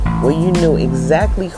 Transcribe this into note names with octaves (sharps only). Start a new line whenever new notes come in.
A1